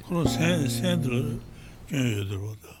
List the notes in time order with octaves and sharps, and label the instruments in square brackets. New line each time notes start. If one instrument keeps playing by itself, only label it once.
[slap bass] A#2 C4